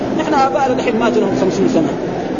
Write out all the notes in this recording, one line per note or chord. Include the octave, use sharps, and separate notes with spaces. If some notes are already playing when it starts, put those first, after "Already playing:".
C2
B2 B3 F4
C2
B2 B3 F4
C2
C3 F3 A3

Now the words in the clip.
نحن ابائنا دحين ماتوا لهم 50 سنة.